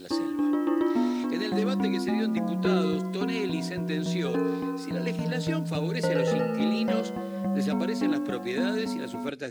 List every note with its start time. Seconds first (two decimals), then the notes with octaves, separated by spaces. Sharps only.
0.11 D4 E4
0.39 D4
0.53 F4
0.67 D4 E4
0.81 F4
0.96 B3
1.24 D4
1.52 G3
1.80 C4
2.08 A3
2.37 F#3
2.65 F#3 F#4
2.93 F#3
3.21 C4
3.49 F3
3.78 F3
4.06 F3
4.25 A4
4.34 C#4 A#4
4.62 C#4
4.91 F3
5.19 E3
5.47 E3
5.75 E3
6.03 E3 C5
6.15 B4
6.27 A3 A#4
6.39 B4
6.60 A3
6.88 G3 C#5
7.16 G3
7.44 G3
7.73 B3
8.01 D4
8.29 G3
8.58 B3
8.86 B3
9.14 B3